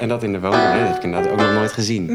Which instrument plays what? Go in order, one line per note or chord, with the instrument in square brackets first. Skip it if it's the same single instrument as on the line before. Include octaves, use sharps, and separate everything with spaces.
[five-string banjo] G3 B3 E4 [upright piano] F#4
[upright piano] F#4
G4
[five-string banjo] D4 A4 C5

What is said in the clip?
En dat in de woonkamer? Nee, dat heb ik inderdaad ook nog nooit gezien.